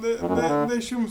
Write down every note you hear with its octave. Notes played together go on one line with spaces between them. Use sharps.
F2
F#2
F2
E3
D3